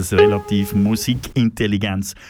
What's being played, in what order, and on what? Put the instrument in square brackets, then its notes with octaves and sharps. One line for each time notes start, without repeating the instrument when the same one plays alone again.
[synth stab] G#4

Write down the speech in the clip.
relativ musikintelligentes